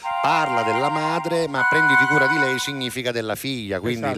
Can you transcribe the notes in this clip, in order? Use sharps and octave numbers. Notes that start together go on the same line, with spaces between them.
F5 G5 A#5 C6
F#5 B5 C6 F#6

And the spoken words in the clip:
parla della madre, ma prenditi cura di lei significa della figlia, quindi Esatto.